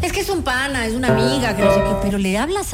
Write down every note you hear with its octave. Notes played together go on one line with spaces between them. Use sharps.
C3
G3 D#5 E5